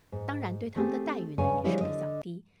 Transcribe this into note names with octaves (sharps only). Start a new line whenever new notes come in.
G#2
A3 C4 G4 G#4
G2 C#3 C#5 G#5
D3 F3 G3 G#3 E4 C#5
D3 D#5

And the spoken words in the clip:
当然，对他们的待遇呢也是比较低。